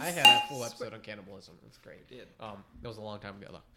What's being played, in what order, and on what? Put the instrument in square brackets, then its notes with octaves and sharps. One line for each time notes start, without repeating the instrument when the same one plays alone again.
[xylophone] G#5 F7